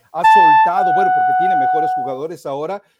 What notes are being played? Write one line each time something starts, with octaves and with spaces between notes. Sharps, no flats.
A5
F#5